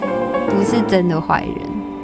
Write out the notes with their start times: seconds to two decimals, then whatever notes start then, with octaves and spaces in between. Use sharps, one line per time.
0.02 C#5
0.08 A#2 C5
0.22 C5
0.27 A#2
0.34 C#5
0.48 A2 A#4
0.61 A4
0.68 A2
0.75 A#4